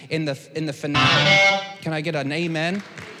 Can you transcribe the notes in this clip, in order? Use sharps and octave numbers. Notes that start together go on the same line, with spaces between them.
C3
E3
D3
G3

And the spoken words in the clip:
in the, in the finale. Can I get an amen?